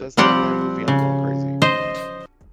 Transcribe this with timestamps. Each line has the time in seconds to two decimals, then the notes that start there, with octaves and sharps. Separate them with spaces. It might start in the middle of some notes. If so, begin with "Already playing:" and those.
0.17 F3 G3 C4 G4 F#5
0.88 C#3
1.62 C5 D#5